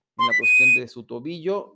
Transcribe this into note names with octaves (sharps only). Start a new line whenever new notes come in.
C6
B6
D#7